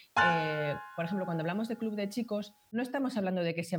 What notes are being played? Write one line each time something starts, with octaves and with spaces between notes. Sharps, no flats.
G#5 C6 F6 F#6 A6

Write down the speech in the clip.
Eh, por ejemplo, cuando hablamos de club de chicos, no estamos hablando de que se